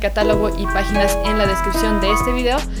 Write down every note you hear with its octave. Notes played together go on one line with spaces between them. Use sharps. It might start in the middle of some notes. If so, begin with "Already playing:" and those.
E4 G4 B4
G4 C#6 G6
G#4 D5 G#5 C#6
E4 B5
D#4 E4
B3 C#6 D#6 C#7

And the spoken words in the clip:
catálogo y páginas en la descripción de este video.